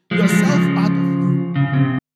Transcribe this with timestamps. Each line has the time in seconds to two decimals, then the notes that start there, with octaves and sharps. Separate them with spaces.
0.11 F3 G#3
0.23 G3
0.29 F3 G#3
0.47 C#3 F3
1.56 C#3
1.73 C3